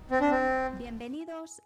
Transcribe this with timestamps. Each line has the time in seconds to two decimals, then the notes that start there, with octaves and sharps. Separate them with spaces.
0.11 C4
0.21 D4
0.31 C4